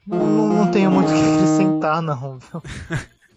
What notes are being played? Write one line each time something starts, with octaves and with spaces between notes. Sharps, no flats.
F3
D#3
F3
D#3
C#3
D#3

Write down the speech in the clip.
Não, não, não tenho muito o que acrescentar, não, viu?